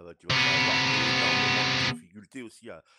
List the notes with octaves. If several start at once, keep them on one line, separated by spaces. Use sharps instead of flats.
C3 B3